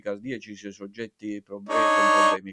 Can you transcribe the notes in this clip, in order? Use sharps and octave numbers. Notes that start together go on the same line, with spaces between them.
D4 D#4 C#5